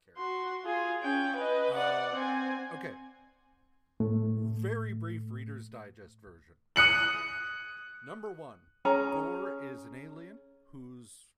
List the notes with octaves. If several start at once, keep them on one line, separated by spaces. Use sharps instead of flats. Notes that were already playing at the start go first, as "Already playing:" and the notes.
F#4 C6
F4 G#4
C#4 G5
B4 D#5
D5 F#5
C4 G#5
A2 A3
D#6 F#6 C#7 F#7
C#4 G#4 A#5